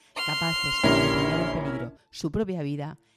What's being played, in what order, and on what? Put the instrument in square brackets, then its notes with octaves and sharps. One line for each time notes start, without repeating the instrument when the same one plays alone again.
[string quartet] C6 F6
[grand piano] A#1 D3 G4 [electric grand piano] C#4 E4 A#4